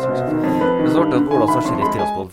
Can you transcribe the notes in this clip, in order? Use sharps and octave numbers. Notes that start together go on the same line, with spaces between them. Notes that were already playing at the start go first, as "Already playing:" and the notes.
Already playing: C2 C5
B2
D#3
F2
F2 B4
D#3
G2
D3
D#3 G#5
D2 B5
F2 C6
C6
G#3 B5
G#3 G#5